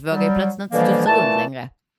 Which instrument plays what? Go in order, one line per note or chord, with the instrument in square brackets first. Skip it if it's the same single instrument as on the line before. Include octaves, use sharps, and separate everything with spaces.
[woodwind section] F#3 G3
B2 D3 E3 F3 G3 A#3
A#2 E3 A3 A5